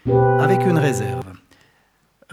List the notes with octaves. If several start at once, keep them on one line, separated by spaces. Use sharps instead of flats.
B2 C4 G4 B4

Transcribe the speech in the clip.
Avec une réserve.